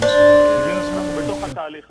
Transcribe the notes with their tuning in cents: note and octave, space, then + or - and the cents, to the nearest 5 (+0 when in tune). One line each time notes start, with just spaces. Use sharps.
D4 +0 C5 +0